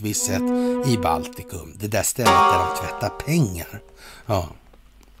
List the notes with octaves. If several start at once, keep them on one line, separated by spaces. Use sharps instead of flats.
B3
G4 A#4 C#5 D#5 F5 F#5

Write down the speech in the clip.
visst sätt i Baltikum, det där stället där de tvättar pengar. Ja.